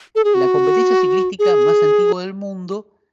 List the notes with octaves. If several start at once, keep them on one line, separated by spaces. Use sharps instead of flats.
A4
G#4
F#4
G#4